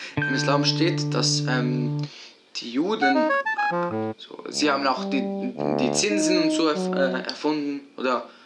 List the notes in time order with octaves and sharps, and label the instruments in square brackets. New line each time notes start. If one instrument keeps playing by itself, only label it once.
[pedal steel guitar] D3 G6
[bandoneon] F#5
D#4
C#5
A5
G#5
F3
A2
[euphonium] C#2
G3
D2
D#4
F#3